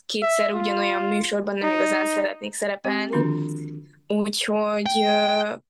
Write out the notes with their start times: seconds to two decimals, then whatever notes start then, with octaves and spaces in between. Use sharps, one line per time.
0.22 E5
0.54 F4
1.63 D#4
2.85 G#3 C4 G4
3.12 D3 D#3 F3 D4 F4 F#4
4.86 G5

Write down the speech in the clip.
kétszer ugyanolyan műsorban nem igazán szeretnék szerepelni. Úgyhogy